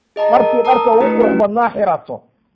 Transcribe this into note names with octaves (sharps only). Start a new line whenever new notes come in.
G#4 D#5 A5 A#5
A#4
A#4 A5 A#5 D#6
A3 D4 E4 G4 B4
C#4 F#4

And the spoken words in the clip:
dharkii dharka ugu qurux badnaa xirato